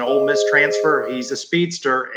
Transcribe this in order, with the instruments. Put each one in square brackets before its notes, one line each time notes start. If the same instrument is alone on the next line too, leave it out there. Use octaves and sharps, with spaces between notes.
[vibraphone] G#4 C5 D#5 D6